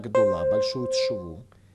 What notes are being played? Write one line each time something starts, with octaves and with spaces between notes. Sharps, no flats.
C5